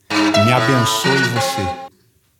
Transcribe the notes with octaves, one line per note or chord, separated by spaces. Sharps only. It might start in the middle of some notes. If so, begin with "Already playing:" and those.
G2
E5
A2
F3
C4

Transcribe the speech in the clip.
Me abençoe você.